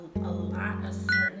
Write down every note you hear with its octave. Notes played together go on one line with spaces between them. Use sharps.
F#2 G#3
F#6 B6